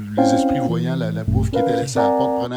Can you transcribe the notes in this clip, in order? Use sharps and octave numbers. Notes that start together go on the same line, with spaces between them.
C4 C#4 E4 C5 F5 G5
E3
G#1 F#2 A#2 A3
C#4 A#4 B4 F5
C4 A#4 D5 F#5 G#5 A#5